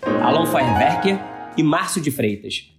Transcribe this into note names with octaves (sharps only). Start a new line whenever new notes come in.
C5
A#2 G#3 C4 D#4 C#5
C5
A#5
G#5
F#5
F5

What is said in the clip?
Alon Feuerwerker e Márcio de Freitas.